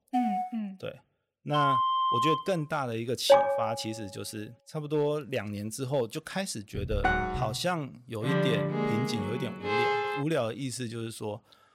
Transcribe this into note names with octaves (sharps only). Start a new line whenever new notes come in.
F#5
C6
C#5 G#5 D6
E1
D1
G#2 F#3 F#5
C3
D3 F3 G3
G#3 A#3 G#4
F#3
G#4 A4 C5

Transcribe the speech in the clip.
嗯嗯，对。那我觉得更大的一个启发，其实就是差不多两年之后，就开始觉得好像有一点瓶颈，有一点无聊。无聊的意思就是说，